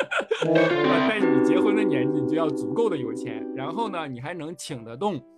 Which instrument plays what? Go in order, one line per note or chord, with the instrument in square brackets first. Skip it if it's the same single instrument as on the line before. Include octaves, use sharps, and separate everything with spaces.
[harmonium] D#3 E3
[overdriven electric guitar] C5 C#5
[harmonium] D3 [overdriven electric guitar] F4
[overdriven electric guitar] C4 E4
[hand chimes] C4 C#4 D#4 F#4 G4 B4